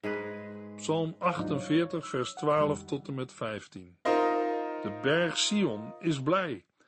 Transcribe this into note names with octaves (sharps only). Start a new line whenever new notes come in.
G#2 G#3 G#4 B4
C5 F5
D#2 G#2 F3 F#3 D4 D#4
C#5
E6
F#5
F2 D#3 G3
D#4 F4 A#4 C5 D#5 F5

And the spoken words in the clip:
Psalm 48, vers 12 tot en met 15. De berg Sion is blij